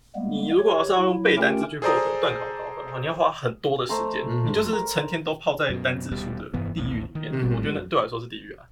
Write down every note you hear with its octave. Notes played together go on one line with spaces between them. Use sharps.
G3 G#3 A#3 B3
G4 C#5
F#3 E4
A3 C#4 F4 G4 A#4 G5
G#4 A4 C5 D5 A#5 D#6
A3 C5 A#5
A#4
F#2 B2
D#1 B2 G3
F1 G2 E3 B3
A1 D#2 A2
D#3
G#1 G3 C4